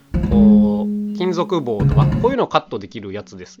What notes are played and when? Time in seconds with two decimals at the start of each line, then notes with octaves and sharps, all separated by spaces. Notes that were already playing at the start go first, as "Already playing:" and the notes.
0.14 F3
0.23 F#3
0.32 G#3
1.80 C#3
1.91 D#3
2.01 F3
2.12 F#3